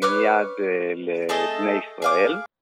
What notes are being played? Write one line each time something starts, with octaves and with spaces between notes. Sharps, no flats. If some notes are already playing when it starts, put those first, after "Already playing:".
B4 C#5 D6 F6
A3 G#4 A4 D#5
G#4 F5 D6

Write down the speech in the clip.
מיד אה, לבני ישראל,